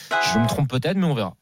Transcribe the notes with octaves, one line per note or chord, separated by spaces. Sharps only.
E4 G#4 C5 E5 F#5